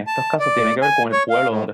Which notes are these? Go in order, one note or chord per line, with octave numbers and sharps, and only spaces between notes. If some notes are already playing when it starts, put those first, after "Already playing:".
A5
D5
G#5
C#5
F5
A2